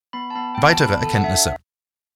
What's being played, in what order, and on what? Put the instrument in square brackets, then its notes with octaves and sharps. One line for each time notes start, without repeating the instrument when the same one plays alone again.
[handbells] B3 B5
A5
B3 B5
B3 G5
A5
B3 B5
A4 A5
F#5
D4 E5
E5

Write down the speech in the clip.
Weitere Erkenntnisse